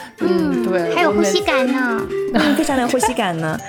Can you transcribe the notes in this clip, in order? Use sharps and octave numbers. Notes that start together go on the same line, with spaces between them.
F#4
F4
A4
G#4
C5
C#4
G4
G4
G#3